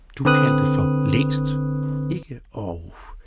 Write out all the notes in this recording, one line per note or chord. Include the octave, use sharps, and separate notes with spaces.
D3 C4 B4 D#6 F#6